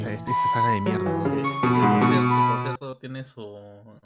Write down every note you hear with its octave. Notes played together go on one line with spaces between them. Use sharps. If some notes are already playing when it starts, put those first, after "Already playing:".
Already playing: E3
B5
F#3
E3
C#3
C#6
B2
B5
G#2
B2 C#6
B5